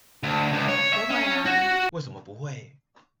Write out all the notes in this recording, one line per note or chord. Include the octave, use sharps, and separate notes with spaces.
D2
C#2
C#5
E5
C#4
F#4